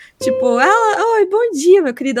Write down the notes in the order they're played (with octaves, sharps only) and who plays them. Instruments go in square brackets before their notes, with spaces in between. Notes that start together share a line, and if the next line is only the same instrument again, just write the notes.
[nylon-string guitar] C5